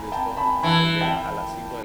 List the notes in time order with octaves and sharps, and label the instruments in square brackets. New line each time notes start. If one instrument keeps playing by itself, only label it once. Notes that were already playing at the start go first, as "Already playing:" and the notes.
Already playing: [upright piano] G#5 A#5 B5
G5 A5
A5 B5
[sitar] E3 [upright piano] A5 B5
[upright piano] G5 A5